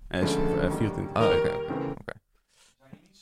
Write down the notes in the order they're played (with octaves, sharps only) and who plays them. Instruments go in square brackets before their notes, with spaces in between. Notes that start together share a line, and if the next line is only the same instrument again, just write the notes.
[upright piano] D2 D3 F3 G#3 C#4 [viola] A4
[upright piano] D#2 D#3 G3
[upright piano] D#2 D#3 G3 [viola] A#4
[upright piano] E2 C#3 E3 A3 C4